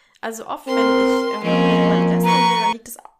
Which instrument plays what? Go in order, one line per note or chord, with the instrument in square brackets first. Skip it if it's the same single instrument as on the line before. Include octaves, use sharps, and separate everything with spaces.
[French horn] C4 [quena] A#4 [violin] C6
[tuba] F3 [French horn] A#3 [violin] C4 C#4 [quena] D#5
[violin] B4 C#6 [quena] A#5